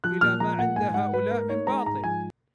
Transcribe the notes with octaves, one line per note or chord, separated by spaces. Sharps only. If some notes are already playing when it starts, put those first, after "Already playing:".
F3 F#6
A#2 F6
F3 A#5
A#2 F#5
G#2 G#5
G#2 F#5
G#2 B4
A#3 A#4
D#4 C#5
G#3 A#5
G#2 A#5
F3 G#5